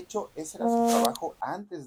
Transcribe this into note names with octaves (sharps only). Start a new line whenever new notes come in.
A#3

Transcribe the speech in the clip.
hecho ese era su trabajo antes